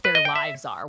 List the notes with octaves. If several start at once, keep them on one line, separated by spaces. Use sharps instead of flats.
B4
D#5
G5
E5